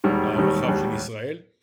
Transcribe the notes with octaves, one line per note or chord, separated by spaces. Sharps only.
E1 D#2 D#3 G3
E1 D#2 D#3 G3
E1 D#2 D#3 G3